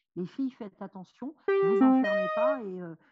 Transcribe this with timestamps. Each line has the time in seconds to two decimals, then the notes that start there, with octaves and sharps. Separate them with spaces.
1.48 G4
1.81 C4
2.04 D#5